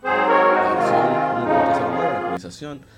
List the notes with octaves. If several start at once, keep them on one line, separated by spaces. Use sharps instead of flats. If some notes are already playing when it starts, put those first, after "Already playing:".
G#2 F#3 C4 G#4 C5
A#4 C#5
D#4 F#4
C3 D#3 G#3 C4 F4
F4
F2 C#3 F3 D#4
F4
F4 G#4
D#3 A#3